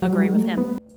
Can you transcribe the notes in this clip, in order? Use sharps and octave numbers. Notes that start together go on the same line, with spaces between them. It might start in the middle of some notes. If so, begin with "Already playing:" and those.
F#3
G3
G#3
A3
A#3
B3